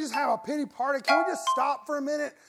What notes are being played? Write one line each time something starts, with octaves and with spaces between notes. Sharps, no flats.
A5
E5 F5 G5 G#5 C#6 F6
C6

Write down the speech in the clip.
just have a pity party? Can we just stop for a minute